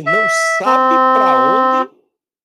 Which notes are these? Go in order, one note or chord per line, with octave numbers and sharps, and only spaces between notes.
E5
C4